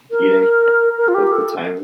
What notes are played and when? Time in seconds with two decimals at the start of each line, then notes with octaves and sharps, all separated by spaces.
0.11 A#4
0.97 A#4
1.08 F4
1.14 G4
1.33 A4